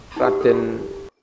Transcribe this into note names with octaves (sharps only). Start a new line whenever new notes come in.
D#4
G4
F#4
A4
G4